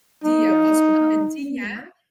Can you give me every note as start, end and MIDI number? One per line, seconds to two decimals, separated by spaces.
0.24 1.39 63